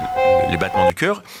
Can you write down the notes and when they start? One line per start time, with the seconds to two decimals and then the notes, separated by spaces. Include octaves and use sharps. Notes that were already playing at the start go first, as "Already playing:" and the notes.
Already playing: F#5
0.16 C5 G5
0.74 C5 G#5